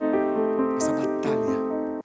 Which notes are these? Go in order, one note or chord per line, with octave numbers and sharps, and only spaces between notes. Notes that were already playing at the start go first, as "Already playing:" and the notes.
Already playing: A3 C4 D#4
G4
A3
C4
D#4
G4
A3
C4
D#4